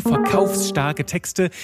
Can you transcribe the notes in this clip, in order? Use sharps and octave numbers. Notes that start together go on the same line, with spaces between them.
A#3
G#4
G4
G3